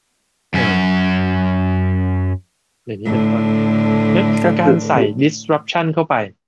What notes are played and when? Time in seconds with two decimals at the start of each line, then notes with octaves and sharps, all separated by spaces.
0.54 F#2 C#4
3.06 A2 D3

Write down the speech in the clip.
อืมอย่างนี้เป็นต้น งั้นก็คือการใส่ disruption เข้าไป